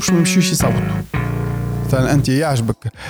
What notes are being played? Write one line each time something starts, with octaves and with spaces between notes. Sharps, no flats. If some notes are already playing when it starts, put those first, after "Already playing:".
F#3
G#1 D#3 F#3
A#1 D3